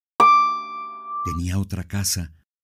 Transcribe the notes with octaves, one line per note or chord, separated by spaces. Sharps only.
D6